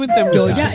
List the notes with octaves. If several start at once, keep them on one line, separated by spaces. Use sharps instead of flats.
F5
E5
C5
B4